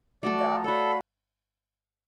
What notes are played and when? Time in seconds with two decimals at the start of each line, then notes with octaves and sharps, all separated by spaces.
0.23 A3 F#4 A4 D5
0.48 A#5
0.64 F#4 A4 C#5 D5 F5 B5